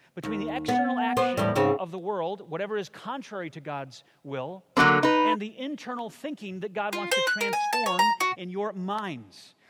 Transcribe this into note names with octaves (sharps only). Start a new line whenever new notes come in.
D#2
B3
B3 C5
E2 A2 G3
G#2 C#3 C4
D3 F#3 A#3 C4
D#4 B4
F4
C5
F#6
A#4
G#5
A5
C#5
A#5
F#4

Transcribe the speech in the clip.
between the external action of the world, whatever is contrary to God's will, and the internal thinking that God wants to transform in your minds.